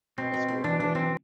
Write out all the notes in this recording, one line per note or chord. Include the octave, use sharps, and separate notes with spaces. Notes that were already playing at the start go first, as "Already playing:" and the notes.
B2 C4
B2
B2
E3 D4
E3 D4
E3 C4